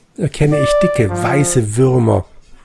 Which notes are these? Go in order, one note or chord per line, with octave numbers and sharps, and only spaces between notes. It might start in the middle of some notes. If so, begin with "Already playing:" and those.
D5
F3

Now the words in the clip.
erkenne ich dicke, weiße Würmer,